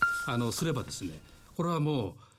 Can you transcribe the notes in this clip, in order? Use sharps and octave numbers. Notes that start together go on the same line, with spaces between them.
F6